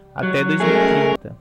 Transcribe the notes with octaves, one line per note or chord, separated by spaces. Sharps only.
F#3
A3 C#4 G#4 A#4